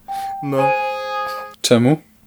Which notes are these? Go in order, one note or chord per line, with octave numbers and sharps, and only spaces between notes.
G5
G#4 C5 G#5 D#7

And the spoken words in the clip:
No. Czemu?